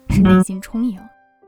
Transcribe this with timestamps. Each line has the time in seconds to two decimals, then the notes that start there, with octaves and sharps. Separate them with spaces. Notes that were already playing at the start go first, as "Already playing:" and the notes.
0.10 D3
0.17 G#3
0.25 F#3